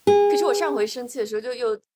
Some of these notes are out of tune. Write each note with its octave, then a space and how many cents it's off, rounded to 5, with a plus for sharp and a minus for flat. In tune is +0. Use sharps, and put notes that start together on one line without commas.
G#4 -30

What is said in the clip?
可是我上回生气的时候就又